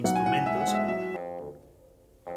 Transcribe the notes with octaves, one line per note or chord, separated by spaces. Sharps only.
B1 F#5
G#5
A2 F#5
G#3 E5
F#5
G#3
E5
F#3 E5